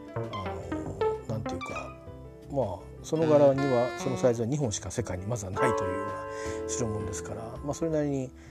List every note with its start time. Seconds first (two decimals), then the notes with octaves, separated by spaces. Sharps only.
0.16 A#2
0.33 C6
0.46 G3
0.72 D#4
0.86 G#1
1.01 A4
1.29 C#3
1.46 C4
1.61 D6
1.76 D#6
3.22 B2
3.58 F4
4.00 F#3
5.57 A4 C5 C#5 B5